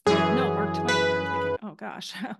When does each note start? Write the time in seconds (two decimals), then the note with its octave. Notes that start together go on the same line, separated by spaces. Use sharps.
0.07 F#2 E3 G#4
0.88 B4